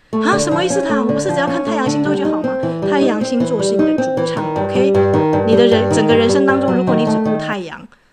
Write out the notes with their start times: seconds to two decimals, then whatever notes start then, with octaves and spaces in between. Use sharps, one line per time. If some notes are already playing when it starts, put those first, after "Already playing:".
0.13 A3
0.32 D3
0.51 F3
0.70 C#4
0.89 A3
1.09 D3
1.28 F3
1.47 C#4
1.67 A3
1.86 D3
2.05 G3
2.25 D#4
2.44 C4
2.63 E3
2.82 G3
3.01 D#4
3.21 C4
3.40 E3
3.59 G3
3.79 D#4
3.98 C4
4.17 E3
4.37 D#3
4.56 G2
4.75 G3
4.94 G2
5.14 D#3
5.33 G2
5.52 G3
5.72 G2
5.90 D#3
6.10 G2
6.29 G3
6.48 G2
6.68 F#3
6.87 D#3
7.07 A3
7.25 D#3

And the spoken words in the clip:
啊，什么意思？他我不是只要看太阳星座就好吗？太阳星座是你的主唱，OK？你的人整个人生当中，如果你只顾太阳。